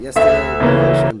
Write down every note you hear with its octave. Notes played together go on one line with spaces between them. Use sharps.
D2 E5
C#3 E3 A#3 C#4